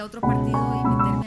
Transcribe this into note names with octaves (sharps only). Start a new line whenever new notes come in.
C#2 B2 G#3 C#4 F#5 B5
G#5 C#6
C#2 B2 G#3 C#4 B5 E6
B5 E6